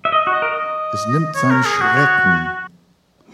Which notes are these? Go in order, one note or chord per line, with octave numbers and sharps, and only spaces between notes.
E5
D#5
F#4
D#5
A#4
D#5
C#5
A#4
G#4
F#4
C#5